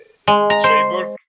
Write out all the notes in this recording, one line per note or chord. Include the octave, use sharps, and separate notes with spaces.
G#3
A#5
C5